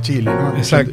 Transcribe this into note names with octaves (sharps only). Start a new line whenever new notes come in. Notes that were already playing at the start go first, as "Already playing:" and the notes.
Already playing: A#2
F3 C4 F#4 A#4 C#5